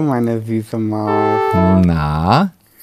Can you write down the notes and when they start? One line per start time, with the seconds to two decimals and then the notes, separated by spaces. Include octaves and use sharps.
1.08 G4 A4
1.53 E4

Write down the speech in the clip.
meine süße Maus. Na?